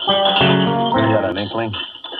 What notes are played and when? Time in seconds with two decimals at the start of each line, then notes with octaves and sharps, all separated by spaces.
0.07 G3 G4
0.40 C#3 F#3 A3 F#4
0.67 A#3
0.92 A2 C4 A#5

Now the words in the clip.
I got an inkling.